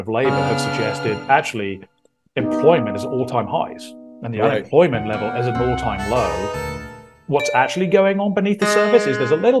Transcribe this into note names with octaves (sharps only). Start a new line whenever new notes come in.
C#3 B3 D4 F6
B3 D#4 G4
A2 D#3 F3 F#5
A#3 B3
C2 F2 C4
A3 A4
D#4 G#4 B4
D#1 D2 A4 A#4
D5 D7
G#3 D#6 A#6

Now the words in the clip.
of Labor have suggested actually employment is all time highs and the right. unemployment level is an all time low. What's actually going on beneath the surface is there's a little